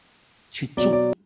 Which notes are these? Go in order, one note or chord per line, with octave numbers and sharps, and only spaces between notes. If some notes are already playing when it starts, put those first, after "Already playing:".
B2 F#3 D5
D5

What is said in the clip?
去做，